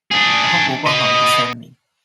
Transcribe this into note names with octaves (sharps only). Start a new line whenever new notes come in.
D4 G#4
B4 D#5